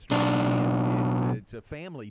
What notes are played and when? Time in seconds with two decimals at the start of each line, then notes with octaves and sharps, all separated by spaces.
0.11 B1 D4